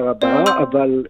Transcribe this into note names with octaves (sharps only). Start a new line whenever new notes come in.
C4 D5
C6 E6 G6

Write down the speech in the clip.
רבה, אבל